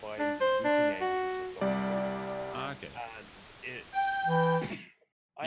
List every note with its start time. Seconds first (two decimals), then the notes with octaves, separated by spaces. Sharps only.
0.19 D4
0.41 C5
0.64 D4
1.01 F#4
1.61 C2 G3 D5
3.93 G5
4.25 E3